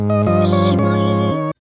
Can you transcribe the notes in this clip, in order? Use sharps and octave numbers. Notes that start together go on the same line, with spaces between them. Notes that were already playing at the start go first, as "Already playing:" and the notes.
Already playing: G#2
D#5
G2 F3 D#5
C#5
G#2 F3 C#5
D#3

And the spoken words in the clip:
姉妹、